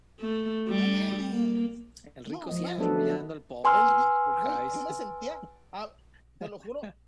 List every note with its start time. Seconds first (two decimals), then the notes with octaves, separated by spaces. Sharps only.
0.20 A3
0.68 G3
1.31 A#3
2.49 F3 D#5
2.78 F#3 A3 B3 D4 A4 B4
3.64 B4 G#5 C6 E6 F6